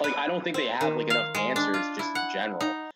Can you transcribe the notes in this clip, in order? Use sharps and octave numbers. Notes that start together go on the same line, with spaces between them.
B4
C4
D#3
F5
G#3
D4
F4
E4
F#5
D#4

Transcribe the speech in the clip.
like I don't think they have like enough answers just in general,